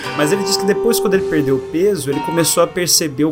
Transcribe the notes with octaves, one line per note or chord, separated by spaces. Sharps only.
C3 G4 B4
F#4 A#4